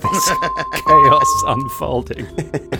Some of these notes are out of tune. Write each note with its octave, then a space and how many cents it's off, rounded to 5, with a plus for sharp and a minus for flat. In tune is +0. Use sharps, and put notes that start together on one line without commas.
C6 -5
C6 +45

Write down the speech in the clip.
this chaos unfolding.